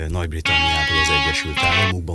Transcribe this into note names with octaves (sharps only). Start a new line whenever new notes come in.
C#4
C4
A3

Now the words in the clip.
Nagy-Britanniából az Egyesült Államokba,